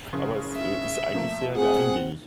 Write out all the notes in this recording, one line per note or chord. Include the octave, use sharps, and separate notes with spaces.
F#1 C#3
E5
F3 A3 A#3
C4 G#4 F#5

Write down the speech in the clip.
Aber es äh, ist eigentlich sehr, sehr eingängig.